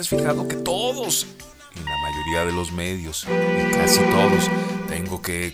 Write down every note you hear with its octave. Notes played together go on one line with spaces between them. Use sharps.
C#3 B3 E4 G4 A4 D5
A#5
A#5
F3 G3 A#3 G4 B4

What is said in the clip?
has fijado que todos, en la mayoría de los medios, y casi todos, tengo que